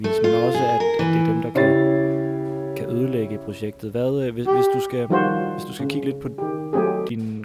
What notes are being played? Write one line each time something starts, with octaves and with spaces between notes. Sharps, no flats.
A3
F4
G#4
A#4
E3
C#3 E4 G4 C#5 A6 C7
G4
D#3 F3 G3 F4 F#4 C5
C#3
D#3 G4
F#3 A3 C4 G4 G#4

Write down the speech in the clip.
vis, men også at, at det er dem, der kan, kan ødelægge projektet. Hvad, øh, hvis, hvis, du skal, hvis du skal kigge lidt på dine